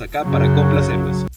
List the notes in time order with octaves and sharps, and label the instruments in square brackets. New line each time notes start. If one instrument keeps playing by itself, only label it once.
[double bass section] F#2 C#3 F#3